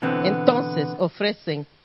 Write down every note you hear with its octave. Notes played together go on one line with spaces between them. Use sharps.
B2 D3 E3 B3 C4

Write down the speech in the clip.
entonces ofrecen